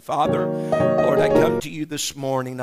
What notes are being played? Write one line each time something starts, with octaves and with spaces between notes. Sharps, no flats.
D#3 F#3 A#3 C#5
D#5
D#3 F#3 A#3 C#5
D#5
G#4
C#5
A#2 F#3 A#3 A#4